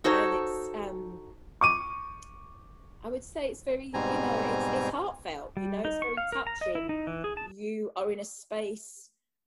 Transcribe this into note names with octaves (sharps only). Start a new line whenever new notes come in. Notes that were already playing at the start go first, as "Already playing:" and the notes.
D#4 F#4 A4 C5 C#5
C#6 D6 D#7
G#2 B2 G3 C4 G#5 A#5
G3
D#4
C#6
F5
A#4
A#5
D#5
E4
D#4
E3
G#4
A5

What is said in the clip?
And it's um i would say it's very you know it's it's heartfelt you know it's very touching. You are in a space